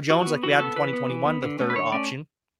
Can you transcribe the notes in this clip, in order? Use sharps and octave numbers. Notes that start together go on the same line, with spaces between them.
E3 F#4
F#4
B3
E3 F#4
B3 A4
E3 B4
B3
E3
B3
D3
A3 C#4
B4
D3 C#5
A3 C#4 D5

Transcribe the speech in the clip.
Jones like we had in 2021, the third option.